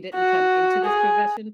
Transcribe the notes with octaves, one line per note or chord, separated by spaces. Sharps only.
F#4
G#4